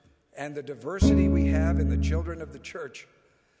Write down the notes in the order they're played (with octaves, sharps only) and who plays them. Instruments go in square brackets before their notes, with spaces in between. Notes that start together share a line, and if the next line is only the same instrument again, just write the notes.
[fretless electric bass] D#2 G#3 A#3 C#4